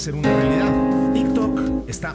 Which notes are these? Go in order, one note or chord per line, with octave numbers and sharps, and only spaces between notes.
C3 D#3 G#3 C4 C#4